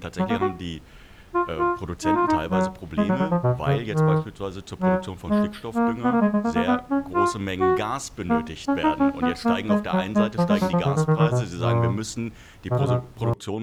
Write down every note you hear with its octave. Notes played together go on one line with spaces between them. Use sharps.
F#3
A#3
F#4
F4
F4
D#4
F4
D#4
F#3
G#3
F#3
F#3
F3
B2
C#3
D#3
F#3
G#3
A#3
B3
A#3
G#3
G#3
A#3
A#3
B3
C#4
F4
F#4
A#3
C#4
D#4
C#4
B3
A#3
G#3
F#3
G#3
F3
G#3
F#3
F3
C#3
D#3
D#3
D#3
B2
A#2
B2
C#3
B2
A#2